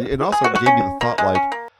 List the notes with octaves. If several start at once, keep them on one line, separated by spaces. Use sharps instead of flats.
G#4
F#4
F#4
C#4
A#3
G#3
C#4
A#3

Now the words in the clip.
It also gave me the thought like